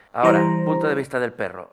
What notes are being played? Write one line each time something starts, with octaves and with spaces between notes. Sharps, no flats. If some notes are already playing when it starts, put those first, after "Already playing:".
E3 G3 C5 A#5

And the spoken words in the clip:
Ahora, punto de vista del perro.